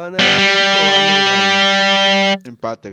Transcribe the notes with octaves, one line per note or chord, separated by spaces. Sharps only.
G3 B3
G3